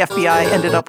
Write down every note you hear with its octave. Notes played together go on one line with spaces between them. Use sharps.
G3 F5 D6
F2 G#4 A5 B5
A2 C#3 A3 D4 G5 G#5
A#1 A3 C#5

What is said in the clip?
FBI ended up